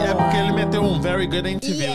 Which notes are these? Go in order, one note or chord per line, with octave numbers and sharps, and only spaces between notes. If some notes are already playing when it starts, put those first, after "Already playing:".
Already playing: E2 E3 G3 E5
E2 G5 A#5
E3 G3
C#2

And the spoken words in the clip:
É porque ele meteu um very good interview.